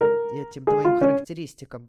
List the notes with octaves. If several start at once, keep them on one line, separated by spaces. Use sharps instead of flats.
A#4
G#4
F4
C#4